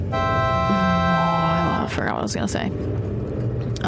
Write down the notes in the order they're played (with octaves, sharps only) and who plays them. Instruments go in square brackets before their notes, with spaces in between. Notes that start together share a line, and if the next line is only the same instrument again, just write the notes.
[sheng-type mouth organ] C5 E5 G5